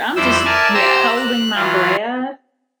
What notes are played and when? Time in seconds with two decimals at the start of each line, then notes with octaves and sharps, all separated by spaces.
0.16 F2 G3 E4 C5 G5 E6
0.45 A#4 D5 E5 G#5 A5
0.74 G4 C5 A#5 E6
1.17 F#6
1.55 E3 F#3 F4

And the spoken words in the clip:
I'm just yes. holding my breath.